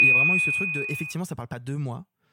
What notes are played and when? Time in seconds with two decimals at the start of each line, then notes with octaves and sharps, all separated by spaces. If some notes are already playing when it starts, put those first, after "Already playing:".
Already playing: D#7